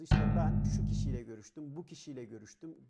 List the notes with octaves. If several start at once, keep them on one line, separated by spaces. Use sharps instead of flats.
G1 A2 G#3